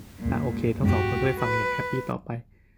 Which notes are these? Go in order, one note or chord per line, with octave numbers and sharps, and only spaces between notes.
A#2
F#4 G4
B4